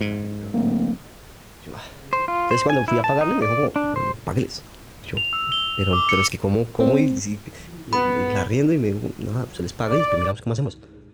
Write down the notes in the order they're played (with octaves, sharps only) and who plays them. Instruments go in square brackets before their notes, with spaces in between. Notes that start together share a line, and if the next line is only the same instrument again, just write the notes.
[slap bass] G#2
[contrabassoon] D1 [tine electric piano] A#3
[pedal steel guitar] C5
F4
C5
G#5
E4
A5
D#4
D5
D4
C5
[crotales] F7
E6
G7
D6
C#7
[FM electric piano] C4
[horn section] B3 [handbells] B5
[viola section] D5